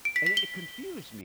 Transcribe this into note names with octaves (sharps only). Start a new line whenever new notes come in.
D7
B6
B6
G7